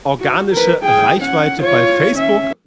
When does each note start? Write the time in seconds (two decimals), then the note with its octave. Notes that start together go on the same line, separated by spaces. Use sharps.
0.20 F#4
0.53 A#4 B4
0.83 G#4 G5
1.19 C#4 F#5
1.60 F4 C#5
2.16 C#4 E5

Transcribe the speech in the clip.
organische Reichweite bei Facebook